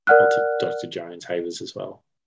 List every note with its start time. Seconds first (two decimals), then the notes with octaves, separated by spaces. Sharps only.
0.07 A#4 D5 F#5 F6 F#6